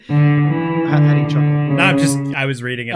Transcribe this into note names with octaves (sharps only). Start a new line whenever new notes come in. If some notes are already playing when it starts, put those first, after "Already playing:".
D3
E3
D3
D3
C#3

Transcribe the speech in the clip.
how, how do you chuckle? No, I'm just. I was reading it.